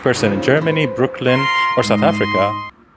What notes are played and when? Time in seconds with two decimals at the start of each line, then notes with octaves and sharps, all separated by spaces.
0.14 D#2 C#3 F3
0.57 B4 C5
1.28 F4 A#4 C6
1.82 G#2 D#5 C6